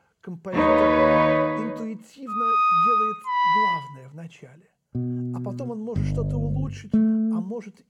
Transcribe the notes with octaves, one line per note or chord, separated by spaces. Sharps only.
D#2 D#4 B4 C#5
D#6
B5
B2
G1
A3